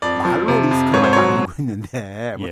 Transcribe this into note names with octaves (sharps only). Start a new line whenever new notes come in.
F2 D5
F3
C3
F2
G#2 C#5
C5
F#3 C#5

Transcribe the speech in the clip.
말로 리스크를 많이 만들고 있는데 뭐 예.